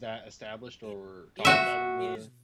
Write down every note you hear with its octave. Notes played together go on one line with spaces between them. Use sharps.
F#4 E5